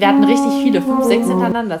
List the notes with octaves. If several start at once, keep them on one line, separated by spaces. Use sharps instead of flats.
C#4
C4
A#3
F#3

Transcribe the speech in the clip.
Wir hatten richtig viele. Fünf, sechs hintereinander.